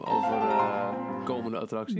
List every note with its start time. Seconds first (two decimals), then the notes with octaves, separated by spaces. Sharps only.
0.06 A#5
0.10 C4 A5
0.23 C2 F5
0.32 G5
0.41 G3 A5
0.50 A#5
0.59 A#2 C6
0.76 A#2
0.93 C4
1.08 G2